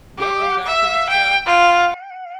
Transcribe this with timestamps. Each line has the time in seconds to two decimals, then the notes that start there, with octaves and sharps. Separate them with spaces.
0.18 G4
0.66 E5
1.10 G5
1.46 F4